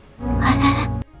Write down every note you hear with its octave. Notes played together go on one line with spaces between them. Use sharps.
A#1 F#2 A#3 B3 C#4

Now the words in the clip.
哎哎，